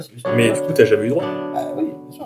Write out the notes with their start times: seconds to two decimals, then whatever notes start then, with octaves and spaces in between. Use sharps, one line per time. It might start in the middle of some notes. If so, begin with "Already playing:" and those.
0.25 D3 F#3 B3 D4 C#5
1.19 D3 F#3 B3 D4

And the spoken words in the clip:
Mais du coup, t'as jamais eu droit. Bah oui, bien sûr.